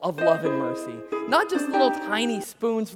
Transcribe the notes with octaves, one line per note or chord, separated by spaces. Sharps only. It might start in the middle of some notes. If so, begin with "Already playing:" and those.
C5 D#5
E4 G#4 C5
E4 G#4
C#4 D4 C5 D5
D#4 G4